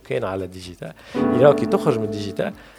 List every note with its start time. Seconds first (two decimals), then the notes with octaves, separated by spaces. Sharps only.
1.15 G2 C#3 A3 B3